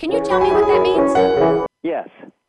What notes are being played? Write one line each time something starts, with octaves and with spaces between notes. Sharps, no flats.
C#3 E3 C#4
F#3 B5
G#5
E4 G#4 B5
G#5
F#2
E3 C#4
F#2 F#5
C#3 E3